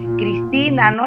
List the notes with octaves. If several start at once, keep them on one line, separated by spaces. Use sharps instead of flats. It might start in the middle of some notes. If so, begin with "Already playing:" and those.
Already playing: A#2
A#2
C3